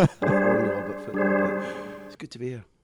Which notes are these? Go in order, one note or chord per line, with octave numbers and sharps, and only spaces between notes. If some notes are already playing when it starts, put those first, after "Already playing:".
G3 D4 G#4 C5
G3 D4 G#4 C5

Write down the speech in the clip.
or, or know about football, but it's good to be here.